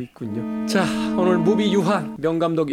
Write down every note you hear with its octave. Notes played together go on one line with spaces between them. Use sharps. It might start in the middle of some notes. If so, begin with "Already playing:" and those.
A3 D#4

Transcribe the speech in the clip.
있군요. 자, 오늘 무비 유한 명감독